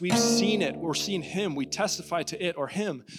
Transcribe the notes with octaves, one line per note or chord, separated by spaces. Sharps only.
D2 A#3